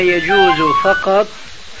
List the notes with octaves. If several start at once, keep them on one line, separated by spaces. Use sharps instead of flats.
A6
G5
C6
C#6
F#6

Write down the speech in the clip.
يجوز فقط